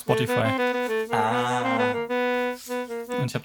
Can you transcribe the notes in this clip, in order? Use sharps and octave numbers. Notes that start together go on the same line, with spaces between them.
A3
B3
C4
B3
B3
A3
A#3
B3
B3
C4
B3
A#3
B3
B3
A#3
B3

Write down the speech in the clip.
Spotify. Ah. Und ich habe